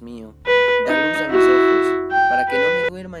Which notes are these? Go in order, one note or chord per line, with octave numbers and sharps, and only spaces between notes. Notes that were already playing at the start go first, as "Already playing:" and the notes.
B4
D#4
E4 F#4
G5
B4